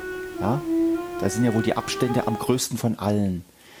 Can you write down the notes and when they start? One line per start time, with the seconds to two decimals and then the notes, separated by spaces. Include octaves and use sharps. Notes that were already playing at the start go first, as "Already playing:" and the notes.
Already playing: F#4
0.37 F4
0.65 E4
0.94 F4
1.23 F#4
1.80 G4
2.09 G#4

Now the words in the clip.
Ja, da sind ja wohl die Abstände am größten von allen.